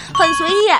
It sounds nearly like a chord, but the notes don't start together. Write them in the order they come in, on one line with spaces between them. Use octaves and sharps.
C#6 F#7 G#6 D#7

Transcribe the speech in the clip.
很随意。